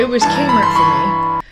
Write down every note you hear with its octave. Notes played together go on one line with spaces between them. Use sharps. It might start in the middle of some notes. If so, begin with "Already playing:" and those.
Already playing: C6 D6
G2 E3 A5
A#5
B5
C6
E3 B5 C#6